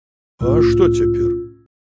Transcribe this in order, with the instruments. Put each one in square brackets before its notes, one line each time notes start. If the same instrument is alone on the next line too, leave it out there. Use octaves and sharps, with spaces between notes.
[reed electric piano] C2 A2 [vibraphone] C#4 F4 E6